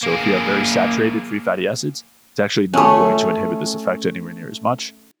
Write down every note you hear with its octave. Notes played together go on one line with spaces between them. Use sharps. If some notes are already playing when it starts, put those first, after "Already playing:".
A#3 G#4
A3 C#4